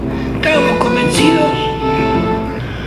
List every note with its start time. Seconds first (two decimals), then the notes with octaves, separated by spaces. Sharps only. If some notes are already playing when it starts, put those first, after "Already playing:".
Already playing: A2 C3
0.53 F3 A3 B4
0.86 F3 B4
0.94 G#3
1.02 D3 F3
1.13 F3
1.18 C3 E3 A4
1.50 B2 D3
1.82 C3 A4
1.91 D3
1.98 A2 C3
2.14 F2 A2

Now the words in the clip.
estábamos convencidos